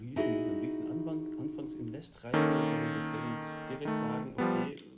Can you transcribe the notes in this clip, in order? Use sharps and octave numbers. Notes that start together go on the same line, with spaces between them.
D#4 E4 F#4 G#4 C5 D#5
D#3 A#3 C#4 A4
D#3 A3
F3 G3 B3